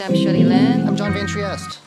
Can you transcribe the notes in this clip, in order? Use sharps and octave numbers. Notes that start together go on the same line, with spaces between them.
D#3 E3 G3 C4 C5
B2 E3 F#3 G3 A3 B3
E3 G#3 C4 F#5
F#2 E3 D#6 G6 A#6 C#7
D#6